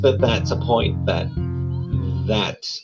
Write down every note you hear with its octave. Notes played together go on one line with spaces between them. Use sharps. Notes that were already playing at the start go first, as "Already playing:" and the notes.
Already playing: G2
F3
F2 C3 D#3
F2 C3
F2 C3 F3
F2 C3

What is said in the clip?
that that's a point that that